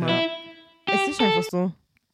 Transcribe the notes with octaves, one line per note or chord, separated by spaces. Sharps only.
E4
G4
A4